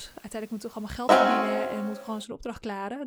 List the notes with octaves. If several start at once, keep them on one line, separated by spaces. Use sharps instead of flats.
C4 C#4 F#4 E5